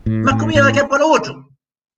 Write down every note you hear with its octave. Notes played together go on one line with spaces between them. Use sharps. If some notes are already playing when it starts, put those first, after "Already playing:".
A2
A2
A2